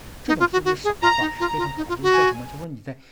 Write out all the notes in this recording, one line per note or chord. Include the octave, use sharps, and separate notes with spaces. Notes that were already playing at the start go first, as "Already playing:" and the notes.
D#4
F4
F#4
F#4
G#4
F4 A#5
D#4
F4 A#5
F4
D#4
F4
F#4
G#5